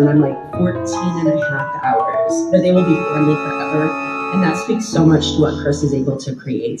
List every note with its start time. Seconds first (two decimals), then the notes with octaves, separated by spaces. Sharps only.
0.02 A4 D#5 E5
0.16 F#4 A#4
0.32 G#5
0.53 F#2 A#2 E4 D#5 D#6
0.75 E4 C5
0.93 G#5 A5 B5 C6 D#6
1.25 D5
1.42 F#6
1.59 B5
1.84 G5
2.00 C#6
2.14 E5
2.30 E4
2.75 D2 C#4 A4 D#6 E6
4.92 E2 D3